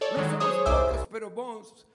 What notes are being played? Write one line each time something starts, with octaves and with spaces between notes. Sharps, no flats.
A4 C#5 D5
D#3 E3 F#3 G#3
G#4 C5 C#5 D#6
C2 C5 E5 G#5 D6 E6
C2